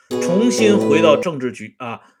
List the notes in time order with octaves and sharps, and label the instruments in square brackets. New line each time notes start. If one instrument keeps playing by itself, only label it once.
[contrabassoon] B2 [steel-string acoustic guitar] B3 G#4
[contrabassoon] A2 [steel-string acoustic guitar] C4
[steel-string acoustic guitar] B4